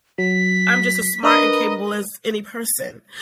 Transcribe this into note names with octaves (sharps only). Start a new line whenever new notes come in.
F#3 B6
D4 A#4 B4 D#5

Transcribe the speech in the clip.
I'm just as smart and capable as any person.